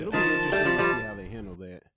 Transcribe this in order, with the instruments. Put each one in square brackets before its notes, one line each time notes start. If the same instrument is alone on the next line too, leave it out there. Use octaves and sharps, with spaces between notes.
[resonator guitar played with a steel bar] D#3 F3 [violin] A5
[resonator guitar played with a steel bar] G3 A3 [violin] A5
[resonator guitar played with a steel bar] F3 G3
F3 G3